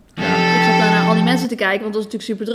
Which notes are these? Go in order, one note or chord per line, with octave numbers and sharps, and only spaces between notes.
F2 G4 A4